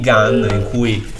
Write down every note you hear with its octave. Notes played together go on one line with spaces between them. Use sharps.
C5
A#4
G4
A4
G3